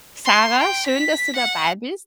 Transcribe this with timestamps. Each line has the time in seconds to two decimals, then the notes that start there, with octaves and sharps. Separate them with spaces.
0.24 C6
0.59 G5
0.87 B6
1.36 F#5